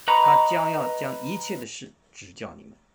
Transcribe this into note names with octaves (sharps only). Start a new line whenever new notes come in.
B4 D#5 A#5 B5 C#6